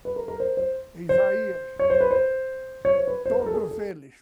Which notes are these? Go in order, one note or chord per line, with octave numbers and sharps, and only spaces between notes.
B4
A#4
A#4
C5
C5
C5
C#5
C5
B4
C5
C#5
C5
B4
C5
B4
A#4
A4
G#4
A4